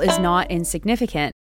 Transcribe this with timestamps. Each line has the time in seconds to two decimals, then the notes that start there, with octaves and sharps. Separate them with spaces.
0.08 D4 E4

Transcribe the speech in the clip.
is not insignificant.